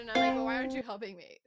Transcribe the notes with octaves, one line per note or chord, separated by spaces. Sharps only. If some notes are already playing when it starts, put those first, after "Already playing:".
C4 F4